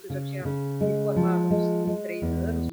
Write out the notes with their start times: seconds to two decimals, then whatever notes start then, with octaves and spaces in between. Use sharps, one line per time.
0.10 C#3
0.45 C#3
0.81 G#3
1.16 F3
1.51 G#3
1.87 G#3
2.22 E2